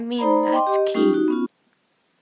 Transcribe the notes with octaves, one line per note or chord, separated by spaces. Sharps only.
D#4 C5 D5 A#5 B5
D#5 G5 C6 D6
G4 D#5
G3 C#4 D#4 F4 G4
D#4 F#4
B3 C#4 F4